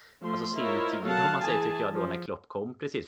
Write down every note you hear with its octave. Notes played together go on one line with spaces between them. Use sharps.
F3 A3 C6
E4 F4 A#4 C5 C#5 D#5
F#3 A3 F5 F#5 A5
E3 G#4 G#5 A5
F3